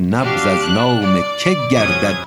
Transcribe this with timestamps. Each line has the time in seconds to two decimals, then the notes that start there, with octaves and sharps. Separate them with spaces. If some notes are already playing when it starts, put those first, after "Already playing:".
0.20 D4 F#4 G4 F5
0.61 D4 F#6
1.01 D5
1.75 F2 F#3 C#4 D#6 G#6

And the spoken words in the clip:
نبض از نام که گردد